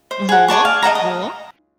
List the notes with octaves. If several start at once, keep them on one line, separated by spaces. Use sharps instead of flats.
C5
G#4 F#5
G#4 D5 A5 C#6
F5
D#5 F#5 A5 A#5
D#6